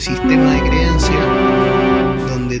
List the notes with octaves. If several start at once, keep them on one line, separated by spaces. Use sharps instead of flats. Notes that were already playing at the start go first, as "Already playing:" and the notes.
F#3
C4
B1 B4
F#3 G3 D4
C3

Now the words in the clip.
sistema de creencia donde